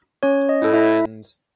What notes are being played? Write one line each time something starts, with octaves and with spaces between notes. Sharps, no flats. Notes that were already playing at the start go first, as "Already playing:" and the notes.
C#4 C#5
D#5
E4 A4
E4 E5